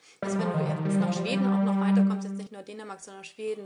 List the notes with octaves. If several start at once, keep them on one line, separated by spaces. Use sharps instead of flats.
G3
F3
D#3
D3
D#3
G3
F3
G3
G3